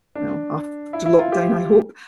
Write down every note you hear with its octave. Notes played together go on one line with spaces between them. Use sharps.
D4
E4
E4
F4
G4